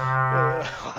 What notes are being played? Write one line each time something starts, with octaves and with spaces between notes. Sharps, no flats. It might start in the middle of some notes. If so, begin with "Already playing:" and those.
Already playing: C3